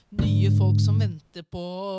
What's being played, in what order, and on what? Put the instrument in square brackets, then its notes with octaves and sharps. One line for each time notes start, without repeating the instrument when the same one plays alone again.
[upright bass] G#2 D3